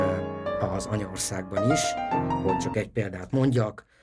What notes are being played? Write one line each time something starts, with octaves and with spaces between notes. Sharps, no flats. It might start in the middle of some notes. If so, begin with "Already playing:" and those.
Already playing: F#2 D#3 G#3 C#4 C#5
D5
D#5
F5
F5
G5
F2 C3 D#3 A5
A#5
A5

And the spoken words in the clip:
az anyaországban is, hogy csak egy példát mondjak,